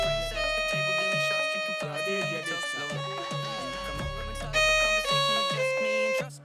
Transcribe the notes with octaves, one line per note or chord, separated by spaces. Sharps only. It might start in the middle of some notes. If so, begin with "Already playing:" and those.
Already playing: E5
D#5
D#5
D5
C#5
D#5
C#5
C5